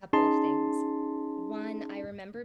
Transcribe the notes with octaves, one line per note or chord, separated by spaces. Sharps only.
C#4 D#4 G#4 A5 C6